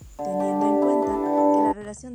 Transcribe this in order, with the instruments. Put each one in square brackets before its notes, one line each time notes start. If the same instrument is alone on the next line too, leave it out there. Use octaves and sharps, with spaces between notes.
[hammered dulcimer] D3
D4 G4
D4 G4
D4 E4
D4 B4
A4
D3 G4
A4
D3